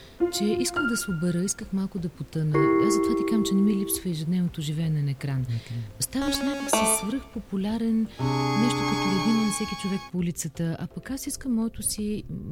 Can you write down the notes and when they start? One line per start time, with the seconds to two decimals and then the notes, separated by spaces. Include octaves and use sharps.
0.20 F4
0.76 F6
2.54 E4 G4 A#4 C#6 C7
6.21 C#4
6.73 A3 D6
8.19 C3 D4 G#4 G#5 C#6